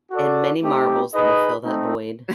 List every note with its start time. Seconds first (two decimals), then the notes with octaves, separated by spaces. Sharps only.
0.11 F#4 A4 D5
0.62 A3 C4 D#4 G4
1.12 D#4 G#4 B4 D#5
1.64 A3 C4 D#4